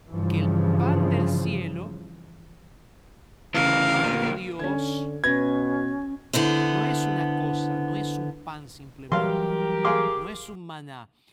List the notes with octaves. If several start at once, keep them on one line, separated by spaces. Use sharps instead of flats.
G2 C#3 E3 F3
D2 C#3 E3 A#4 F5
A#2
D3 C#4 G#6
B2 C#4 B4 G#6 A#6
D3 B3 E4 C5
E3 F#3 G3 G4 A#4 F5 C6
G#4 F5 C6 D6